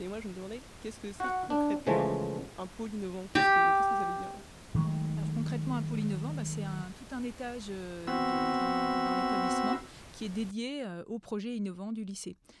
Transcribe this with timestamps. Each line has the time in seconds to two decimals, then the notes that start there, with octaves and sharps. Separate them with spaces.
1.20 F#4 F#5
1.50 D4
1.87 C#3 E3 F3 G#3 A3
3.35 G4
4.75 D#3 F#3 G#3 A3
8.07 B3 C4 F#4 E6